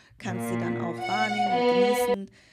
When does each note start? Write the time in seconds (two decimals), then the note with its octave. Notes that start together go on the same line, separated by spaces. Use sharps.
0.24 A#2
1.01 F#5
1.49 B3